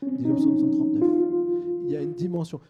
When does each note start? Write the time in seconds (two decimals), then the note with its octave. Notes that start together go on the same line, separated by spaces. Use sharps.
0.02 C#4
0.07 C4
0.25 D#4
0.31 C#4
1.02 F4